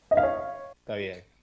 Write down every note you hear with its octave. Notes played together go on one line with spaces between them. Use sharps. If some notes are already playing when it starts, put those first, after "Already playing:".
D#5
F5
C#5